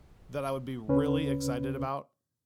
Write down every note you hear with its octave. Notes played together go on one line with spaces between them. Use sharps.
D2 C#3 C#4 B4